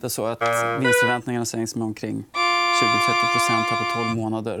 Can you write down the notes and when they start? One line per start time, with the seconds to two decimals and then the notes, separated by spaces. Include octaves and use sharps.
0.42 A#2
0.85 B4
2.35 F4 D6